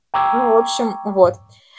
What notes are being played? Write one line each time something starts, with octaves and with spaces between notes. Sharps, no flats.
G5 A#5 C#6 D6 E6 G#6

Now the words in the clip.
Ну, в общем, вот.